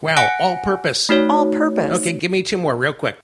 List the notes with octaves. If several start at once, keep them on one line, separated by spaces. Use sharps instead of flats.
F#5 G#5 F#6 A#6 C#7 D7
A3 D#4 F#4 C#5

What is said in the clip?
Wow, all purpose. All purpose. Okay, give me two more real quick.